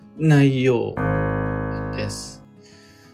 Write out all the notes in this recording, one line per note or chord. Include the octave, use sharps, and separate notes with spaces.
G#1